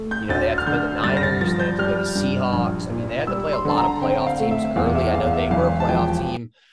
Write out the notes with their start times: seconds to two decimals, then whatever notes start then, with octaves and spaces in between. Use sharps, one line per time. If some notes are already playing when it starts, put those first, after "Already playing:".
Already playing: A3
0.11 G6
0.29 D2 A6
0.58 F6
0.67 D3 G6
1.03 G2 A6
1.17 A#6
1.23 A6
1.41 F3 A6
1.60 G6
1.79 G3 F6
2.15 G2
2.53 A#1
2.90 A#2
3.27 G3 E6
3.53 C6
3.65 D3 A5
3.78 A#5
4.02 C4 G5
4.27 F5
4.40 A3
4.51 E5
4.76 E2 F5
4.95 E5
5.14 E2 F5
5.27 F5
5.33 E5
5.51 E1 F5
5.80 A5
5.89 F3 G5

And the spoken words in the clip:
you know, they had to play the Niners, they had to play the Seahawks. I mean, they had to play a lot of playoff teams early. I know they were a playoff team,